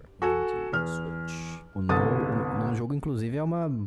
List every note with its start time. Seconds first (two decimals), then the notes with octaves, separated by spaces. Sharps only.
0.22 F#4 A4 G#5
0.73 E2 F6
1.89 G1 C2 A4 D#6 A6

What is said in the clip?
Indie Switch. O, no, o, o nome do jogo, inclusive, é uma